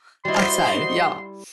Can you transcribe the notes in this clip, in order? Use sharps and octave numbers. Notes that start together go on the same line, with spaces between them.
G3 E4 F#4 C5 D#5 C6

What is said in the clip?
Att så här, Ja.